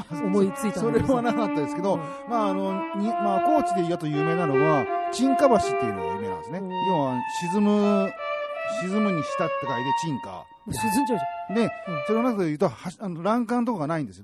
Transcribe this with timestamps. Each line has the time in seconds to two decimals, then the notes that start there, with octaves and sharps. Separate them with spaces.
0.10 D4
0.47 C#4
0.83 D4
1.20 D4
1.94 C#4
2.30 D4
2.67 E4
3.04 F4
4.14 G4
4.52 G4
4.87 F4
5.24 F4
5.62 G4
5.98 A#4
6.71 A#5
7.08 A5
7.82 E5
8.19 D5
8.56 E5
8.92 D5
9.28 C#5
9.66 A#5
10.75 A5
11.12 F5
11.50 E5
11.86 D5